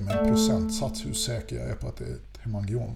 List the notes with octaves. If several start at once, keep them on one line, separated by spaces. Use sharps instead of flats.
A3 E5